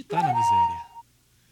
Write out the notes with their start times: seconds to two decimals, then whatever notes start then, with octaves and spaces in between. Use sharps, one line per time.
0.10 G#4
0.16 A5
0.22 G5
0.28 F#5
0.34 A#5